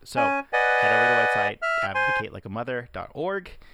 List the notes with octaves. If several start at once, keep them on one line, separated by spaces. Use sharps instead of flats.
C#4 G#5
B4 D5 D#5 F#5 G#5
E5 F6
C5 G#5 C6